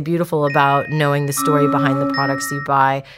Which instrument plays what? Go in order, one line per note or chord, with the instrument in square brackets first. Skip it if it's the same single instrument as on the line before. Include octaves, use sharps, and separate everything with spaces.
[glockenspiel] A#6 D#7
[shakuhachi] C#4 [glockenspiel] D6 E6
[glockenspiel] A#6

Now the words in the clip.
beautiful about knowing the story behind the products you buy.